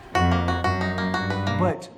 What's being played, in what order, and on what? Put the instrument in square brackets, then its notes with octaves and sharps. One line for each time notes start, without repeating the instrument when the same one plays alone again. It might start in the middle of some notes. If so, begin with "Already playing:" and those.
[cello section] F2 [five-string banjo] F#4
[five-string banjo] A#3
F#4
[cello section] F#2 [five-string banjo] F#4
[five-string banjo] D#4
A#3
[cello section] G2 [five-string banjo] F#4
[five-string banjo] B4
A#3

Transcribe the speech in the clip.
But